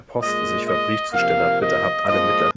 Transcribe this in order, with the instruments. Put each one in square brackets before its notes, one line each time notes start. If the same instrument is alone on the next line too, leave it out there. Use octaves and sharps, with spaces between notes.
[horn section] A#2 G#3 D#5
D#5
C3 F3 A#3 F5
D#5
A#2 F3 G#3 D#5